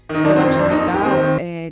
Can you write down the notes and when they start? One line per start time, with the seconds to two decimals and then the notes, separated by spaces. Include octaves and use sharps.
0.09 D#3
0.15 D#4
0.25 D#3 D4
0.36 C4
0.40 F2
0.48 C4
0.56 F2 D4
0.70 D#2 D#4
0.86 D#2
0.94 G4
1.01 D#3 C4
1.17 D#3